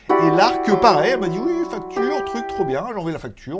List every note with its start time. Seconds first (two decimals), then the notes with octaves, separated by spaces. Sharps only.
0.09 E4 F#4 G4 D5
0.71 F#3 C6 D6
1.96 G4 G5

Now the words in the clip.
Et l'arc, pareil, elle m'a dit, oui, facture, truc, trop bien, j'ai envoyé la facture,